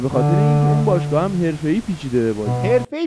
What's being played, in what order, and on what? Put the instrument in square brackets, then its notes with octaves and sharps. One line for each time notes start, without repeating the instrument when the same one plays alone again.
[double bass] D3
B2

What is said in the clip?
به خاطر اینکه اون باشگاه هم حرفه‌ای پیچیده به بازی. حرفه